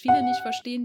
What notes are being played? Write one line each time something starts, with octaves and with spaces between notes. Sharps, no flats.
F#5